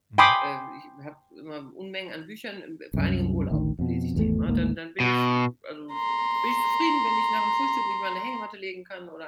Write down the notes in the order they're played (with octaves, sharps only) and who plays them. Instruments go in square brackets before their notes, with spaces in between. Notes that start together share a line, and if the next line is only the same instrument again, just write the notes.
[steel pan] G5 G#5 B5 C6 D6 D#6
[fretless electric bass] C2 F#2
A1 D2 D#3
F2 B2
G#1 E2 C#3 A3
G#1 D2 G#2 A#3
[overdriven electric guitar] B2
[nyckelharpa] A#5 C6